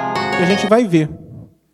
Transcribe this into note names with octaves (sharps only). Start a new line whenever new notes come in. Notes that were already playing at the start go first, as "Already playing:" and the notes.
Already playing: C3 F3 G#3 G#4
F#4
C#5
D#5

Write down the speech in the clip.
que a gente vai ver.